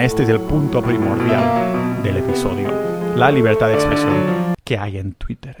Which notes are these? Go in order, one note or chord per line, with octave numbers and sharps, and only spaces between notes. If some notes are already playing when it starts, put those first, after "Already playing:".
Already playing: A3 F#5
A2
F#3
A2
F#3
A2
B2
B2
E5
A#3
F#3
B2
B2
C3
B3
C3
G#3 D#5
F3
G#3
A3
A3
A3
D3 D5
D3
F#3
F3